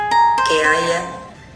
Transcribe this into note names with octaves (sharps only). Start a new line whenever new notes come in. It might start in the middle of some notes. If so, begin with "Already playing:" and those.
Already playing: G#4
A#5
C5
C5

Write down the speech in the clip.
que haya